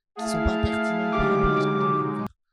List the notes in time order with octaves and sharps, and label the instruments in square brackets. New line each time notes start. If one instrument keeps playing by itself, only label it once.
[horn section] A3 G#4 F5 [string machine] E4
[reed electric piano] D3 G4 F6 [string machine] F#3 G#3 D#4 [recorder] D6